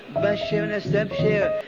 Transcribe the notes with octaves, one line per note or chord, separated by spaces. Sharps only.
A1 A2 E3 E5
D#5
E5
A1 A2 E3
E2 C#3 F#3
C#5
E2 C#3 F#3 D#5
D#5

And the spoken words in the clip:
بشر نستبشر